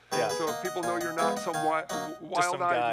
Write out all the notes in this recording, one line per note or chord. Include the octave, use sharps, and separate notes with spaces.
D#3 G#4 B4
G#4 B4
A#3 D#5 F#5
D#5 F#5
A#2 F5 G#5
D#5 F#5
F3 G#3 B3 F5 G#5
D#5 F#5
D#3 F5 G#5
F#3 A#3 D#5 F#5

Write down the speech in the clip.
Yeah. So people know you're not some wi- wild guy.